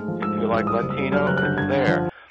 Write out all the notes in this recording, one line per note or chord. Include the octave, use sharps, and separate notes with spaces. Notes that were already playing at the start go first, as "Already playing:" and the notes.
Already playing: G#2 G#3 A3 F6
F3
G#2 E6
G#3
A1 E6
G3 D#6
F#1
E6
G3
F#2 F6
F#1 F#6
F#6
D3 G6
G2 G#6
D3
F3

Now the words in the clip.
if you like Latino, it's there.